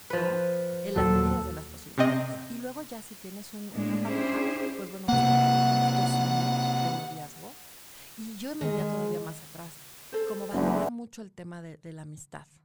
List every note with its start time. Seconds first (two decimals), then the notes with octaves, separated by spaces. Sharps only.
0.10 F3 B4
0.96 D#2 A#2 F#3 A4
1.98 C3 C4 D#5
3.72 A2 G#3 A#3 D4
4.05 C#4 D4 E4 G4 G#4 C5
5.08 C3 A#3 F#5
8.61 D#3 G#3
10.12 A4 C5
10.52 F#1 E2 D3